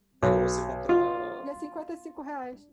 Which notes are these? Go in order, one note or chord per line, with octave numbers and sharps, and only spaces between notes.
B1
F4